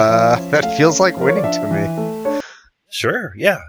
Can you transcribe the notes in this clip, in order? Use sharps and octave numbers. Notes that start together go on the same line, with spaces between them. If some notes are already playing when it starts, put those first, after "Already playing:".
Already playing: E4 E5
F3
C#4
A3 F5
C#4
F3 A#4
C#5
D5
D4 E5
E3
A3
D4 C#5